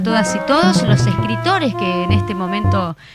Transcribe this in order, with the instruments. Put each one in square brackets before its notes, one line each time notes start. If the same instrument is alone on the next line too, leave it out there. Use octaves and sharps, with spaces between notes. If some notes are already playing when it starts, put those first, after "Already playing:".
Already playing: [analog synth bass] F#3
[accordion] D#4
C4
C#4
D4
D#4
[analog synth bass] G3 [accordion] E4
[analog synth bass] F3 [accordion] D#4
[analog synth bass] C3 [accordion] E4
[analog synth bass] B2
A#2
[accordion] F4
[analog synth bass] G2
[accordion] F4
[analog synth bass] G2 [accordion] F4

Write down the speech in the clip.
todas y todos los escritores que en este momento